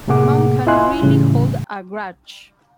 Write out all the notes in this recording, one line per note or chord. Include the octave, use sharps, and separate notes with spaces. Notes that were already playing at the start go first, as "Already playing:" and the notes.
A2 C3 A#3 G#4 F#5 D6
E4 F4 D#5 G#5 C6 F#6
A2 C#3 E3 G3